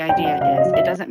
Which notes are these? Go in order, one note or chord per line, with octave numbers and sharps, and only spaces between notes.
G5
F#3
F#5
C#3 F5
D#5
F#3
E5